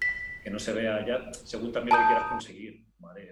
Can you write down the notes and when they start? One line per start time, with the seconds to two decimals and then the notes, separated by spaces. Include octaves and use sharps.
0.02 B6
1.91 A5 A#5 D#6 G6